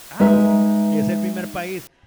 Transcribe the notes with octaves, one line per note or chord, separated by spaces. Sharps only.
G#3 D#4 B4 E5